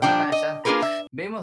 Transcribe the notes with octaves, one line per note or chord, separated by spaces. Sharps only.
A#2 F3 G3 D4 G5
D#5
A#3 D4 F4 G#4 A#4 B4
E5